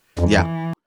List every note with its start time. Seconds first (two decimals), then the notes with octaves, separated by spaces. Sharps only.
0.19 F2 E3
0.35 F2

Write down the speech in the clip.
Yeah,